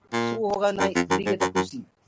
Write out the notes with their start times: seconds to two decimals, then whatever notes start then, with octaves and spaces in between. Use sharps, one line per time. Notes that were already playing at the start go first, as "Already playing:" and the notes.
0.13 A#2
0.80 F#2
0.95 F2
1.10 F#2
1.26 G#2
1.41 F#2
1.56 F#2